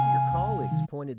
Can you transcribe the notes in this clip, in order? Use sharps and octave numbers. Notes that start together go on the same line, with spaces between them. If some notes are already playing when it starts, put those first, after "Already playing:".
Already playing: C3 F5 G#5
C#2
D#3